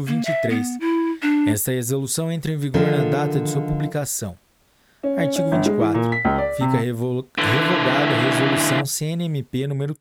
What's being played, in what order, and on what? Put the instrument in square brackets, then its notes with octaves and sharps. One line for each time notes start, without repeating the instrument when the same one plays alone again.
[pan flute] A#3
E5
B3
E4
D4
[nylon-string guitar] D3 D#3 F3 F4 G#4
[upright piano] C#4
C#4
C#4
G1
G#3
E3
A#2
B6
C#2
D5
C3
[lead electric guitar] D3 E3